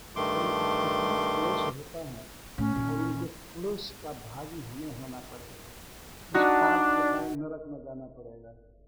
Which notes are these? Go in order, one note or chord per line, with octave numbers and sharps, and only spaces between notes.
G2 D#3 A3 C6 D6
A2 C#4
A#2 D#3
D4 D#4 F#4